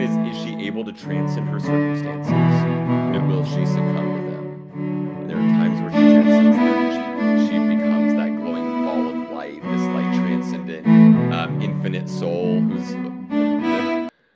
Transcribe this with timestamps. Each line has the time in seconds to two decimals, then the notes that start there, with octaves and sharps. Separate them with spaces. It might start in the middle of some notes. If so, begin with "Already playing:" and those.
Already playing: E3 A3
1.02 D3 F#3
1.64 D3
2.26 B2 E3
2.86 B2 E3
3.18 D3
3.48 D3 F#3
4.70 D3 F#3
5.32 E3 A3
5.93 A3 D4
6.24 A3 D4
6.56 B3 E4
7.17 A3 D4
7.47 A3 D4
7.78 A3 D4
8.39 B3 E4
9.62 F#3 B3
10.85 E3 A3
11.15 B2 E3
11.47 D3 F#3
12.08 D3 F#3
12.39 E3 A3
12.69 F#3 B3
13.30 A3 D4
13.61 B3 E4